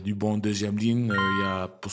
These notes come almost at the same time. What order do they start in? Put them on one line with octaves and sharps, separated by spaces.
F6 A#6 C6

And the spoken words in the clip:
du bon deuxième ligne. Euh, Il y a pour